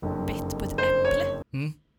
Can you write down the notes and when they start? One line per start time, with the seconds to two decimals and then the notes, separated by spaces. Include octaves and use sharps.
0.02 F#1 F2 D3 F#3
0.78 C5
1.05 C#5